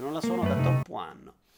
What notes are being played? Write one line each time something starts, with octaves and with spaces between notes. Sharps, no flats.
A#3
F#2 A3 B4
C3 D#4